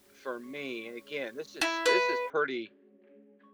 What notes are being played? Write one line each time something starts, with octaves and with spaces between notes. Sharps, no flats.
E4
B4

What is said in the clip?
for me, and again, this is this is pretty